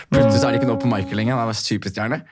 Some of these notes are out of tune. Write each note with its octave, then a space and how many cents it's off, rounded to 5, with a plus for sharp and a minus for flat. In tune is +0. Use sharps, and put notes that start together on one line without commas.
C#4 -15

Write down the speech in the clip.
Plutselig så er det ikke en open micer lenger. Han er superstjerne.